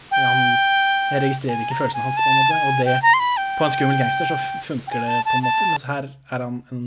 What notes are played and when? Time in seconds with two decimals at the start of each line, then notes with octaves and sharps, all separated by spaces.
0.11 G5
1.48 G#5
1.71 A#5
1.94 G#5
2.17 A5
2.51 G#5
2.85 G5
3.02 A#5
3.14 C6
3.19 B5
3.37 G5
4.87 G5
4.91 G#5
5.08 A5
5.25 A5
5.43 A5